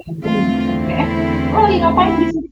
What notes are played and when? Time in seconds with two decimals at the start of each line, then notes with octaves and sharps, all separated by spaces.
0.22 E2 D3 A3 C4 F4
0.81 E4
1.99 E4